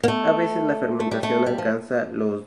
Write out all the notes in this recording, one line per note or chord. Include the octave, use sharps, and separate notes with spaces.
A#3
A3
A3
G3
A3
G3
F3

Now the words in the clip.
A veces la fermentación alcanza los